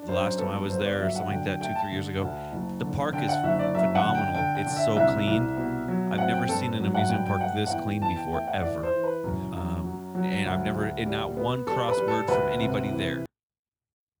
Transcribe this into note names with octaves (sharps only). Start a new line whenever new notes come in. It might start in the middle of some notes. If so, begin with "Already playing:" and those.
Already playing: D4
F#2 C5
B3 A4
G1 C5
D5
F#3 E5
F#5
D3 G5
G5
A3 G5
A5
D3
D2
F#1
D3
D3 G5
F#5
F#1 E5
D5
F#2 E5
F#5
D3
G5
D3 G5
G5
D3
E5
C2 E5
C2
B2
F#3
C4 F#5
G5
G2 A4
F#3
F#5
G2 G5
G5
A3 F#5
F#5
E2 G5
E2 A5
G5
A3 G5
F#5
E3 D5
C5
E3
B4
F#2
F#2
F#3
F#3
D2
D2
G3
B3
G3 A4
B4
G3
A4
D2 B4
C3
E3